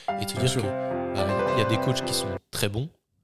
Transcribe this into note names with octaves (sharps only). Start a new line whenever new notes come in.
G3 F5
C3
C4
F2
G3 D5
C5
B4
C3 C5
C4
F2